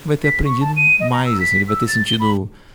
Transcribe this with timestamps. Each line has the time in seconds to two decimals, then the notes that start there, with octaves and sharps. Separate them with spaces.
0.24 B6
0.45 C#6
0.61 A5
0.77 D#7
1.00 D#5
1.12 A#5
1.26 E6
1.40 B6
1.68 E6
1.88 A6
2.07 G7
2.20 B5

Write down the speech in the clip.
que vai ter aprendido mais, assim, ele vai ter sentido